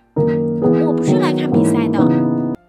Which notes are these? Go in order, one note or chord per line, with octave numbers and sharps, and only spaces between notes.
F#2 D#3 A#3 D#4 A#4
E3 B3 E4 G#4 B4
D#3 F#3 B3
G#2 E3 A#3 C#4
C#3 E3 B3 D#4